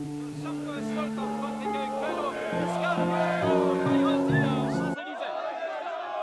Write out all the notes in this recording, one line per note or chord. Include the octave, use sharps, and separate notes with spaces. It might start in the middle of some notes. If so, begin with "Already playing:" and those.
Already playing: D3
D3
A3
G#4
G#4
F4
F3
F3
F#2
C#3
D2
F3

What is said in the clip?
Kjempestolt av Frankrike i kveld, og vi skal nå og feire til Champs-Élysées.